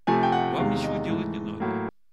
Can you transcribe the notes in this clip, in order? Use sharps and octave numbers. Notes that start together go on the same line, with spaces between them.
C3 F3 A3 G#5
G5
F#5
E2 C3 D#3 G#3 F5
D#5
G#2 E3 A3
A2 F#3 A#3